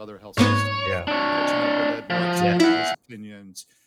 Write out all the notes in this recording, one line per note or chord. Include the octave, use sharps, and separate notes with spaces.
G#2 A#3 B3 C#5
D4 C#5
F3
E4 E5 F#5